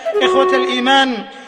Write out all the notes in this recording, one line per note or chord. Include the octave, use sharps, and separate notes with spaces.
E5
G#4
F#4